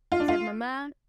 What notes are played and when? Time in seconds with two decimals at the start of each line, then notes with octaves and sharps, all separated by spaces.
0.12 F4
0.20 D4
0.28 F4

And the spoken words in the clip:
ser mamá,